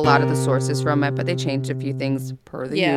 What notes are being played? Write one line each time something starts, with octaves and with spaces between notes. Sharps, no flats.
C3 A#4